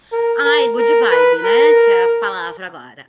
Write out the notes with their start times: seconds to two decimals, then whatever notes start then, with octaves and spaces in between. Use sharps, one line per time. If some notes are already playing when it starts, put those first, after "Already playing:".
0.12 A#4
0.45 A#4
0.78 A#4
1.11 B4
1.44 A#4